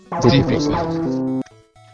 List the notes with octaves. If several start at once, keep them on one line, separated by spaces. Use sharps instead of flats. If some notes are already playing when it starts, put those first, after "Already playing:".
F3
F3
E3
C3
E3
D3
F3
E3
C3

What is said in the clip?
Tipico.